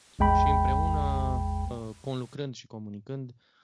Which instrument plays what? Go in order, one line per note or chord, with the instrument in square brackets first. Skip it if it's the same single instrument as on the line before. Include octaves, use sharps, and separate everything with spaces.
[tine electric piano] A1 E2 G#3 G5 B5